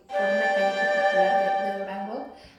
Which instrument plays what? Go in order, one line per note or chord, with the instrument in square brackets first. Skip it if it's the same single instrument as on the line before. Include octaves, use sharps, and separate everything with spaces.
[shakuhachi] D5 [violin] G5